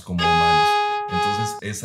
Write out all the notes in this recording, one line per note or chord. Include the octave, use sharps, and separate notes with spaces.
G#4
G#4